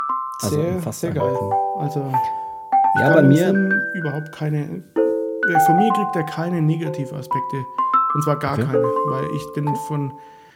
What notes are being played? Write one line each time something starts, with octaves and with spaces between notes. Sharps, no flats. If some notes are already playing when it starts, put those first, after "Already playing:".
Already playing: D6 E6
C6
G4 B4 D5 B5
A5
G5
A5
G5
A5
F#6
E4 B4 D5 F#6
G6
G6
F#6
E4 A4 C5
F#6
G5
G5
F#5
C6
F#4 C5 A5
B5
C6
E6
D6
D4 A4 C5
C6
C6
D6
A5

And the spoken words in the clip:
Also sehr, fast sehr geil. Punkten. Also ich Ja, bei mir- überhaupt keine, äh, von mir kriegt er keine Negativaspekte. Und zwar gar Okay. keine, weil ich den von,